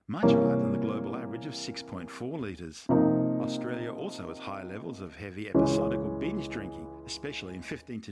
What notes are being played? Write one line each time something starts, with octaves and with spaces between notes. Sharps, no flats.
C3 E3 G3 A#3 C#4
C3 F3 A#3 D#4
C#2 C#3 E3 G#3 C#4